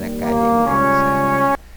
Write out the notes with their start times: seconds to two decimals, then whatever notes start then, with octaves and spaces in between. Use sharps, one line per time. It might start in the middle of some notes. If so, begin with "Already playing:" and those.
Already playing: D#2 D#3 G3
0.23 A#3
0.63 C#2 C#3 G3 C#4